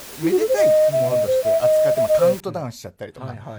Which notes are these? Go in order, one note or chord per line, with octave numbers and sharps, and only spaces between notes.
E4
F#4
A4
C5
D#5
E5
D#5
C5
E5
D#5
E5
D#5
C5